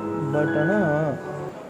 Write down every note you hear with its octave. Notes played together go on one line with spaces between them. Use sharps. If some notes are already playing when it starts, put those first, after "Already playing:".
Already playing: G#2 E3 E6
E3 F#6
G#6
F#6
D2 F#6
D3 F#3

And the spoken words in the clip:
பட் ஆனால்